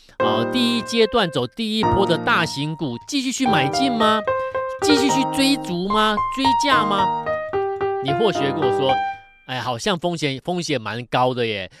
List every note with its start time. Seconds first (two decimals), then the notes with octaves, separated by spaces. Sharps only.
0.20 A#2 G3 D#4 C5
1.83 A#2 F3 A#3 D#4 A#5
3.46 G2 D#3 G3 G5
3.73 F5
4.00 D#5
4.27 C5
4.55 C5
4.82 G4
4.89 A#4
4.97 G4
5.09 D#3 C4 D#4 A#5
5.90 C6
6.17 C6
6.45 A#5
6.72 D#3 A#3 D#4 C6
6.98 A#5
7.26 D#5
7.53 G4
7.81 G4
8.08 F4
8.35 G2 G3 D#4 F4
8.62 G4
8.89 G5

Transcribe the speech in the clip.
啊、第一阶段走第一波的大型股，继续去买进吗？继续去追逐吗？追价吗？你或许会跟我说，哎，好像风险风险蛮高的耶。